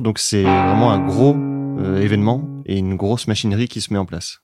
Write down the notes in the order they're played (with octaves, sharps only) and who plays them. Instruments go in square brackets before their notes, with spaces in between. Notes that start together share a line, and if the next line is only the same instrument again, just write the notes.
[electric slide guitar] C#3 C#4 A#4 G5